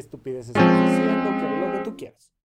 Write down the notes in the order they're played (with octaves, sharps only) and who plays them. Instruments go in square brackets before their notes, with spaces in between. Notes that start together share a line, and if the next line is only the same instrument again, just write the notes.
[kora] F3 C#4 F4 [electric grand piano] G#3 C4